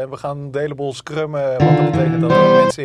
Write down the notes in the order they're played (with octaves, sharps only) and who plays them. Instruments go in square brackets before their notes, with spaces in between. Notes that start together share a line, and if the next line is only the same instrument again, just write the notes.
[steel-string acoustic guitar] D3 D#3 F4
E3
[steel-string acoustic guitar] G3 B3 [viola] C5